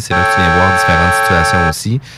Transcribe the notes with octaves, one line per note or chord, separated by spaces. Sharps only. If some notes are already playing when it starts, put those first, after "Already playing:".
A4 C#5 G5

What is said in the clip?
c'est là que tu viens voir différentes situations aussi.